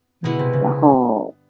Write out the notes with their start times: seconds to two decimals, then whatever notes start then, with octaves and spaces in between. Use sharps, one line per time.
0.24 B2 G#3 B3 E4
0.39 C3
0.53 C#3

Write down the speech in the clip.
嗯然后，